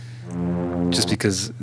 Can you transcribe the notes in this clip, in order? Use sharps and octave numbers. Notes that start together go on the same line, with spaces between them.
F2